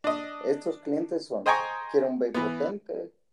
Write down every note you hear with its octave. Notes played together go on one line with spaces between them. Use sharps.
D4 D#5
C5 D#5 G5 G#5 A#5 C#6
E3 B3